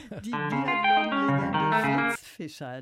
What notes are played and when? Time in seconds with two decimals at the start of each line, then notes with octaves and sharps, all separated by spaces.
0.33 D3
0.52 C#3
0.68 F4
0.84 G5
0.97 D#4
1.12 C#4
1.29 C#3
1.42 F2
1.54 D#3
1.72 A3
1.84 C#3
1.98 A#3